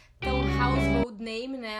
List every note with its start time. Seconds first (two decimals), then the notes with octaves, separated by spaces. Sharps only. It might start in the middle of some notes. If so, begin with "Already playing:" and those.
0.23 C#2 C#3 G3 C#4 G4
0.43 G4
0.49 F#4
0.75 E4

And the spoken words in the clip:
tão household name, né?